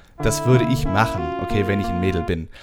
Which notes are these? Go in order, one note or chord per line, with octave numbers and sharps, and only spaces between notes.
D3 E4
A#3
C#4 E4
F4 F#4
A#3
A#3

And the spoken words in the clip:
Das würde ich machen, okay, wenn ich ein Mädel bin.